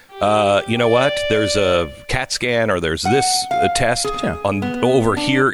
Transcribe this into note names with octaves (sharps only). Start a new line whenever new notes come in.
G4
D5
F#5
F5
G#4
B3
D4